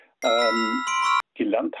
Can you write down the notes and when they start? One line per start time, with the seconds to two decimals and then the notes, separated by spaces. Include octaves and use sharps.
0.22 E6 F6 C7
0.39 B5 E6 B6
0.57 F7
0.87 C6 D7
1.02 B5 C#6 E6 F6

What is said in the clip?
ähm, gelernt